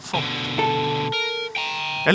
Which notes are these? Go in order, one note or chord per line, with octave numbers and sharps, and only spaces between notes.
B2 D3
A4
A#4
G5 A#5